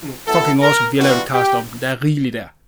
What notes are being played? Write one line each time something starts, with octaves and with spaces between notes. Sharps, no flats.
F#3 B3 E4 A4
A#4
E3 G3 B3 D4 F4 F#4
G4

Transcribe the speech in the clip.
Mm. Fucking awesome. Vi har lavet et cast om den. Der er rigeligt der.